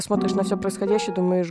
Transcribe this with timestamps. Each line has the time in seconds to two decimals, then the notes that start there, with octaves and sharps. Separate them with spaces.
0.15 F#3 G#3 B3 F#4 G4
0.87 A#4 G#5